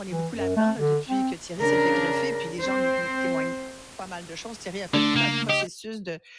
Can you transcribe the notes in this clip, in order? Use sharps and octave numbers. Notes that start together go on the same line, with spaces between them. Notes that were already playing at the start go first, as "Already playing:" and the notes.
E3
F#2
A3
D3
C4
C#3 D4 A#4
C4 C5
D3 A3 D4
C#3 A#3
G4 D#5